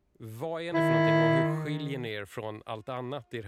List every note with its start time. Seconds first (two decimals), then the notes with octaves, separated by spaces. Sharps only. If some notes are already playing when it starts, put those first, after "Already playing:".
0.74 D#3 E4